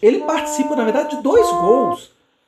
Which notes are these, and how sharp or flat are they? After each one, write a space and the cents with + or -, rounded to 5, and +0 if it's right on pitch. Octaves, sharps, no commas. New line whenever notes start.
D4 +35
F4 -5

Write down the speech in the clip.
ele participa na verdade de dois gols.